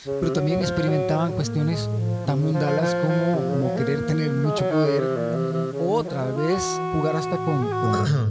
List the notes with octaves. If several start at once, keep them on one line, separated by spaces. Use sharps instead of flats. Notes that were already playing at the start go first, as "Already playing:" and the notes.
C#3
C3
F#3
F#3
F3
F#3
F3
F#3
A#3
A#3
G#3
F3
C3
C#3
F3
F3
F3
F3
C3
C#3
F#3
A#3
G#3
F#3
D#3
C#3
C3
A#2
C3
C3
C#3
D#3
F#3
F3
G#3
F4
F#4
G#4
F#4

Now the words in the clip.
pero también experimentaban cuestiones tan mundanas como, como querer tener mucho poder o otra vez jugar hasta con, con,